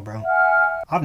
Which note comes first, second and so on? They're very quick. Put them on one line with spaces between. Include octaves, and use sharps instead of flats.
E5 F#5 F6 G#5